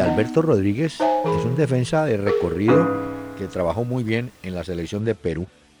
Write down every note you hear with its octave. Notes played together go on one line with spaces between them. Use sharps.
B3 D#4 D#5
D#4 C5 C#5 E5 G#5
E3 G#4 B5
G#4 A#4
G#2 C#3 E3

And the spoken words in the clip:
Alberto Rodríguez es un defensa de recorrido que trabajó muy bien en la selección de Perú.